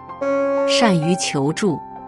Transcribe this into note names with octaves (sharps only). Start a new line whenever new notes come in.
C#4